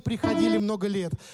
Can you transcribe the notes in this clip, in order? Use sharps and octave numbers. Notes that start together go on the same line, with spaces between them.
E4